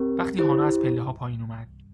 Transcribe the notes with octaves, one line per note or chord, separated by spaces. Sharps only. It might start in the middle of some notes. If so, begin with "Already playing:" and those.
Already playing: C4 G4 A#4
E4 G4 C5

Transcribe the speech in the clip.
وقتی هانا از پله ها پایین اومد